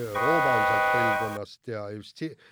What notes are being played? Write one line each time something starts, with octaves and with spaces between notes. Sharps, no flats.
B4 C5 D#5 G5 C#6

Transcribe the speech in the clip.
Rooma on sealt põlvkonnast ja just si-,